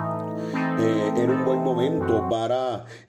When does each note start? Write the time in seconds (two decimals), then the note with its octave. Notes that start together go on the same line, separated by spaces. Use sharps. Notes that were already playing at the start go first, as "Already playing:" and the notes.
Already playing: A2 E3 A3 D#4
0.53 E3 A3 C4 D#4 A4
1.25 E3 A3 C4 D#4 A4
1.98 F#2 F#3 C4 F#4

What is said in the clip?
eh, era un buen momento para